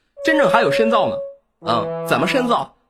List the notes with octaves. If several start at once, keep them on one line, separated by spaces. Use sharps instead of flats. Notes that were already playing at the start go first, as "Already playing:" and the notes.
C#5
E3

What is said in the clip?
真正还有深造呢。啊，怎么深造？